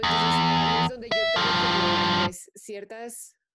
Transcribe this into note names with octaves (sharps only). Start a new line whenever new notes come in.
E2
E5
G2 F3